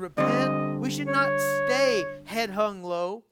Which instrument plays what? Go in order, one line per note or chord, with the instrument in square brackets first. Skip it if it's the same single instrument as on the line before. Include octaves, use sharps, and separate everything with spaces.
[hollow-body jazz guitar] D3 G3 C4 [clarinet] D#5
[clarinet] C#5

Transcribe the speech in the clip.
repent. We should not stay head hung low.